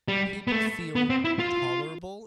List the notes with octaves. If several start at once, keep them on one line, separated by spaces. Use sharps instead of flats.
G3
B3
A3
B3
C4
E4
F4